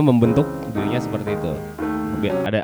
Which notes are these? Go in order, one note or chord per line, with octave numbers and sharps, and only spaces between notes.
C#2 C#3 E3 G#3 C4
C2 C3 D#3 A3 D#4
D#2 D#3 G#3 D#4
D#2 D#3 A3
C3 F#3 C#4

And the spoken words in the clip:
membentuk dirinya seperti itu. Ada